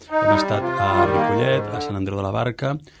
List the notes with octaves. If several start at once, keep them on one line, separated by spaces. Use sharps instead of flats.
D#4
G3
C3
F4
G3
D#3
A#3
D#3
G#2
D3